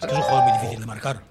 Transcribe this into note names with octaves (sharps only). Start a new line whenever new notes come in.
E5
C5
G#5
D5
G5